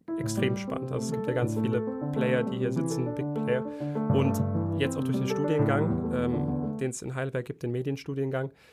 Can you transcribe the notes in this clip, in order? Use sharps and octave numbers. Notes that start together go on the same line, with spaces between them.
E4
A2
G3
G4
C4
C3
A3
A4
D4
A2
A3
A4
C4
D3
A3
C4
G3
C3
E3
A4
D4
D3
A3
A4
D4
D3
A3
G2
A3
G2
E3
E4
C4
C3
G3
A4
D4
A2
G3
E2
A3
E2
D3
E2
A3